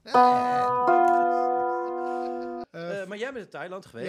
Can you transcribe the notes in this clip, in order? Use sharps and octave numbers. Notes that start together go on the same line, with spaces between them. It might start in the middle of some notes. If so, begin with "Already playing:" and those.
B3
F4